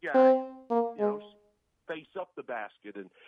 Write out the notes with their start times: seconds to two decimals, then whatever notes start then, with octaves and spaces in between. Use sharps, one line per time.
0.14 C4
0.71 A#3
0.99 G#3